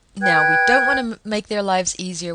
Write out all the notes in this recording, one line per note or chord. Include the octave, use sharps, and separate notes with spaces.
B4 G5 F#6 G#6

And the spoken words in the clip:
now. We don't want to make their lives easier.